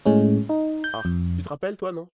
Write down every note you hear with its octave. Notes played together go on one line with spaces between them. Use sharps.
A2 G#3 C#4
D#4
G6
F2